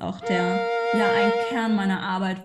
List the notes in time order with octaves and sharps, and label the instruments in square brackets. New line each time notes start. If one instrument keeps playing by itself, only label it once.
[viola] A#4 F5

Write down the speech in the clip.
auch der, ja, ein Kern meiner Arbeit,